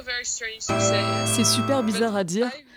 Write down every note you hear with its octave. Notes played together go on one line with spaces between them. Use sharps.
G#1 A2 G3 E4 E5 G5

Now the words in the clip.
C'est super bizarre à dire,